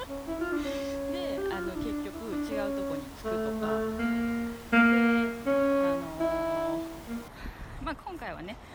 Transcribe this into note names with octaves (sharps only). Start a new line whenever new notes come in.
C#4
E4
F4
D4
C#4
G4
F4
E4
D4
E4
D4
C#4
A3
A3
A#3
A#3
C#4
E4
A#3